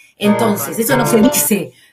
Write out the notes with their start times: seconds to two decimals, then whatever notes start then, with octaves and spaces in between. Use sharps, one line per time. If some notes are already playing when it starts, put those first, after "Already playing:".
0.24 A#2 G#3 D4
0.90 D3 G3 D#4
1.06 F4
1.23 D4